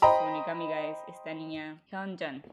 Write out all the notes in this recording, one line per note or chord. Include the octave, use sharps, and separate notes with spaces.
C5 D#5 G5 A#5 B5